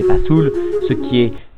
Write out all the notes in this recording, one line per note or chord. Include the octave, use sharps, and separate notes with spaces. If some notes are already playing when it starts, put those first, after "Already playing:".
F#4
G#4
F4
G#4
F#4
D#4
C#4